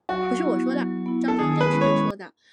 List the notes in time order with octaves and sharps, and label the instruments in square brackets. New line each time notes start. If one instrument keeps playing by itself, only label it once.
[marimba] F#3 [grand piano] F#4
[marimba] B3 E4
F#3
B3 E4
[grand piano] A4
[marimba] D#3 [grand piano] G#4
[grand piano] B4
[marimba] G#3 C#4 E4
[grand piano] C#5